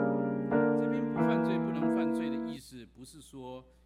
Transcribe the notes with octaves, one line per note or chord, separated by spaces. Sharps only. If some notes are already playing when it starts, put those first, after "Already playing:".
Already playing: C#3 G3 A#3 D4 A#4
D3 A#3 D4 A#4
E3 A#3 E4 B4
A#3 E4 B4